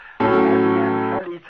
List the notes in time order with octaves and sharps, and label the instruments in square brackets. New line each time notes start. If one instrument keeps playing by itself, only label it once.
[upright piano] A2 F#3 C#4 A4